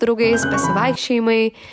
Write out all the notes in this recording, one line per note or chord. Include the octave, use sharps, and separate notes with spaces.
F1
G6
C#3 F#6
C#6
E3 B5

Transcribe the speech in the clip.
draugais, pasivaikščiojimai,